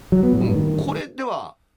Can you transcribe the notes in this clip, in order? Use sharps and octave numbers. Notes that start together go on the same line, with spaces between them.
F#3
B3
A2
G2
D#3